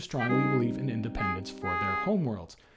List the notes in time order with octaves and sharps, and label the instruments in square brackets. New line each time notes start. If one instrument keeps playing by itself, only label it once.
[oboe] G4
[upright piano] G3 C4 D#4 [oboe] G#4
[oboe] G#4
G#4